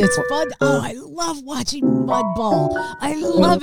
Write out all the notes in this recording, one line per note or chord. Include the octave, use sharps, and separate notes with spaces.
C2 B4 D6 A6
D3 C4 G#4 C#5 F6
D2 C3 C4
E5 A#5 B5 C#6
D4 F4 F#4 E5 G5
A#5 F#6
F4 C#5
F#2 F#3 C#5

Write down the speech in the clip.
it's fun. Oh, I love watching mud ball. I love